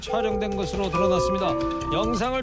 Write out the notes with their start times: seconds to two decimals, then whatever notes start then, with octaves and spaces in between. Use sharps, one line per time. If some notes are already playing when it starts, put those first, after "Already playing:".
0.07 A4 B4 G5
0.92 F#4 C5 B5 D6 D#7
1.44 E4 D5 D6
1.87 E4 D6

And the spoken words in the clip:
촬영된 것으로 드러났습니다. 영상을